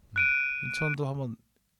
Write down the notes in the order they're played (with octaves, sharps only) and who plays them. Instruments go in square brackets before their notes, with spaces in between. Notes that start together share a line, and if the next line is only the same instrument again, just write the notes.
[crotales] F#6 D7 D#7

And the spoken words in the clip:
음. 인천도 한번